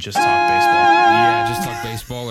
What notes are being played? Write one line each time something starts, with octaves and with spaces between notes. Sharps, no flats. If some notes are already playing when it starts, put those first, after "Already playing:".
F4 G#5